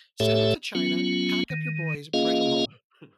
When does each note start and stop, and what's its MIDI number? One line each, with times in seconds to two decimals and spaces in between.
0.20 0.54 45
0.20 0.54 57
0.20 0.54 67
0.20 0.54 69
0.20 0.54 73
0.20 0.54 76
0.75 1.44 54
0.75 1.44 59
0.75 1.44 61
0.75 1.44 65
1.50 1.95 51
2.14 2.65 58
2.14 2.65 61
2.14 2.65 65
2.14 2.65 68
2.14 2.65 75
2.14 2.65 77